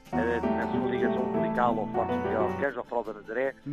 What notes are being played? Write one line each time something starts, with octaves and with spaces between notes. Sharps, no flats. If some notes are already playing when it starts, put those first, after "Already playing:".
E2 F#3 F#4
G3 A3 G4
B2 G3 G4
G4
F#3 A3 F#4
E3 A3 E4
B2
F#2 F#3 F#4
B3 B4
G3 G4
F#3 F#4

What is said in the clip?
eh, na sua ligação umbilical ao Forte São Miguel Arcanjo, ao Farol da Nazaré,